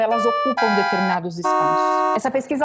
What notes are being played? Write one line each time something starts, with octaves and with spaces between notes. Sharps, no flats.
D5
F5 G5 G#5 B5
D#4 F#4